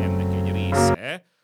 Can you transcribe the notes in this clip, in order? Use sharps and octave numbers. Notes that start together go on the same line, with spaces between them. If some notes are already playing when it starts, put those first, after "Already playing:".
Already playing: F#2 C#3 F#3 A3 C4
C#3 F#3 A#3